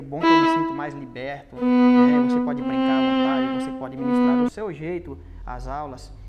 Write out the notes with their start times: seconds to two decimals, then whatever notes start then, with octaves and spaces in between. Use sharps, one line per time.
0.22 E4
1.59 B3
2.63 C4
4.01 B3